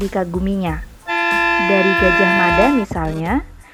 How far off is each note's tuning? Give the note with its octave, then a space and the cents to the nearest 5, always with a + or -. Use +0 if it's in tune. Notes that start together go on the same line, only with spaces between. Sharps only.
F4 -40 A5 +0